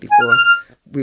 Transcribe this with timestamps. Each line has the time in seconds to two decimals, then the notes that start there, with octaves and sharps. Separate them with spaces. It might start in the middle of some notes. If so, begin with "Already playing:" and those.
0.10 G#5
0.21 F6
0.31 F6